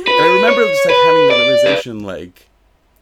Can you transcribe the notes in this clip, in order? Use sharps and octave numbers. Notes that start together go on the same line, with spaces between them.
B4
C#5
B4
D5
B4